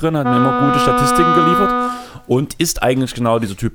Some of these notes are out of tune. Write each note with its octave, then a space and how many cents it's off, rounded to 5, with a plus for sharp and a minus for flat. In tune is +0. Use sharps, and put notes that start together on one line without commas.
B3 -5